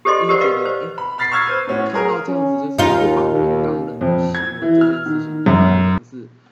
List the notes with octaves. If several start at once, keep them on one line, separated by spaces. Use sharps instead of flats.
G4 A4 C5 D5 D#5 C6
G4 A#4 C5 D5 F#5
G4 A#4 B4 D5 D#5 F5
C5
B5
B5 F6 A6 B6 C7
C#6 E6 F6 G#6 A6 C7
B4 C5
A2 C#4 F#4
G#4 A#4 F6
C#4
D#2 D#4 F4
D#2
F2
G#6
E3
F6
D#3
F#2